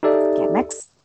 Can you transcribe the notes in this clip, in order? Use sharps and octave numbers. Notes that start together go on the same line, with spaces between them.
D#4 G4 A4 D5 E5